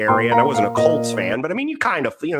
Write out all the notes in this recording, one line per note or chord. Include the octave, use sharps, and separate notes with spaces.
A#2 A#3 G5 C6
F5 A#5
F5
A#2 A#3 D#5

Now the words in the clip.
area, and I wasn't a Colts fan, but I mean, you kind of, you know,